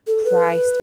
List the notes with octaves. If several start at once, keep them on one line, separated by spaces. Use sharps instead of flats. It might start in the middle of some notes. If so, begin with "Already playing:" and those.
A4
B4